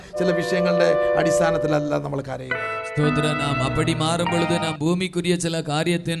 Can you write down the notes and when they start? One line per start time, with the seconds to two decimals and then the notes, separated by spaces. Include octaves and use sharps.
0.14 F4 F#4 B4 D5
2.51 A4 B4 E5
3.04 B1 A#2 D#3 B3 E5
4.26 G#2 D#5 F5 G5 A#5